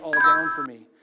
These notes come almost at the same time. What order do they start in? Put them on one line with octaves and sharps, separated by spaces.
G#6 B5 G6 E6